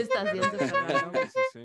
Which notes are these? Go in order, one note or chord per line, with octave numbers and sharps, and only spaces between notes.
C5
D#5
C#5
C5
C#5
C#5
C5
C5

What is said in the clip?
estación rara? Sí, sí.